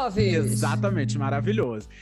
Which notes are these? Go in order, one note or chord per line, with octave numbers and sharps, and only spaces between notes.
A#2 G#3 C4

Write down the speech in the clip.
Exatamente, maravilhoso.